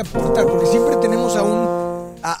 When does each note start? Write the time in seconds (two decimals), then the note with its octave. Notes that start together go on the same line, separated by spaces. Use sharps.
0.14 C3 A#3
0.47 F3 A#3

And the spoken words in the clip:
aportar, porque siempre tenemos a un, a,